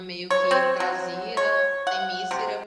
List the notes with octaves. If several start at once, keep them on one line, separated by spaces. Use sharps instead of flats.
C#5
C4
F#3
C#5
F#5
C3